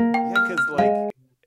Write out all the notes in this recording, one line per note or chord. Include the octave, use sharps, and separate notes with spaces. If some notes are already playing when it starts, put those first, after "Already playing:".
Already playing: A#3
G5
F6
F6
G#3 F5